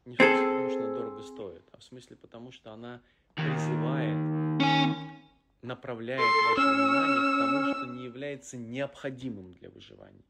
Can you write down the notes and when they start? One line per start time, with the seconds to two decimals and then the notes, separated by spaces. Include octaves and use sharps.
0.20 C4 G#4 A4
3.39 D#2
4.60 C#4 G#5
6.19 A4 C6
6.57 C#4 E6